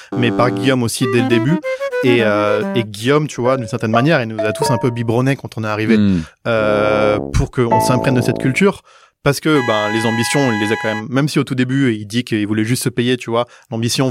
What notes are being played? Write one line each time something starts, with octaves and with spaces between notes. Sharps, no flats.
G2
G4
C4
E4
D#4
C5
C#5
B4
C#4
G#3
D#4
B4
G3
C#5
D5 F5 D6
E5
A4 D5 A#5
C#2
A1 C#5 E5 A5
G#5 B5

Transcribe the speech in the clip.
mais par Guillaume aussi dès le début. Et et Guillaume, tu vois, d'une certaine manière, il nous a tous un peu biberonnés quand on est arrivé hmm. pour qu'on s'imprègne de cette culture parce que ben les ambitions, il les a quand même. Même si au tout début il dit qu'il voulait juste se payer, tu vois, l'ambition